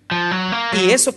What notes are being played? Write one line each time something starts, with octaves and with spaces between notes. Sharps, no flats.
F3
F#3
A#3
F#3